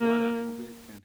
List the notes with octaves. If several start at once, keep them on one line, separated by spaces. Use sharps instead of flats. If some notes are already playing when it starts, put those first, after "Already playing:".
Already playing: A#3